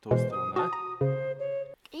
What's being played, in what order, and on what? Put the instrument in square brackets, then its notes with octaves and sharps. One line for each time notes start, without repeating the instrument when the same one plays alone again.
[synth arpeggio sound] B2 E3 G#3 [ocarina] C5
[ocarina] D#6
[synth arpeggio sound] F#4 A5 [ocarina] D#6
[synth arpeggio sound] A#5
[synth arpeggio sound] C#3 [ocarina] C5
[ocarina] C#5